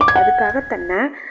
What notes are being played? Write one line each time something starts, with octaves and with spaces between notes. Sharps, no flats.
D6
G#6
F#5